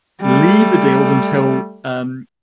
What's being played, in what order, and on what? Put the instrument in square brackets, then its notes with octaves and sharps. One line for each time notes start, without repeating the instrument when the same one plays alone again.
[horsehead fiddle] G3 A3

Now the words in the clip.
leave the deals until um,